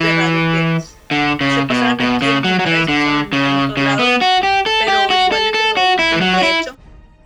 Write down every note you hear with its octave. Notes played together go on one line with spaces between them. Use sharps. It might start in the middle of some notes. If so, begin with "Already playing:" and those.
Already playing: E3
D3
C#3
B2
B2
C#3
F#3
F#3
E3
D3
C#3
C#3
B3
F#4
G4
A4
G4
F#4
A4
A4
F#4
E4
E3
F#3
F#4
E4